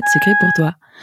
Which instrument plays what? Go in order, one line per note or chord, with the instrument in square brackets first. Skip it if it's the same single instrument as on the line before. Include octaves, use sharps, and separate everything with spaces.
[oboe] G#5